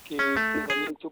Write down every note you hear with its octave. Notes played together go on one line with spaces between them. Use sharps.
C#4
A3
G#4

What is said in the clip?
que el tratamiento